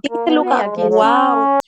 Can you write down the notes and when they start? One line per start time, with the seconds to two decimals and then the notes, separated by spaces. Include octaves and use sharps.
0.09 A#3
0.27 B3
0.45 B3
0.62 G#3
0.75 F3
0.89 F#3
1.02 C#4